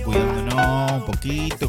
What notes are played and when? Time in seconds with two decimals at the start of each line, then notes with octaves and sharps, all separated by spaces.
0.15 G3
0.58 F#5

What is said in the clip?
cuidándonos un poquito